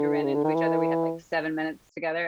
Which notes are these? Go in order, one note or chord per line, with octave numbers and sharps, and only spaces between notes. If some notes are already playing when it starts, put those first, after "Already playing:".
Already playing: D3
C#3
D3
D#3
E3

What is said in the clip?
We ran into each other. We had like seven minutes together.